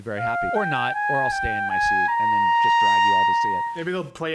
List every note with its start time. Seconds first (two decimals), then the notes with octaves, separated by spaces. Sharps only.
0.19 F5
0.56 G5
0.95 G#5
1.32 G5
1.70 G#5
2.09 A#5